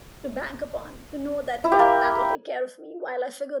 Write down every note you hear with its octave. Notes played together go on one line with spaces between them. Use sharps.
E4
G4
A#3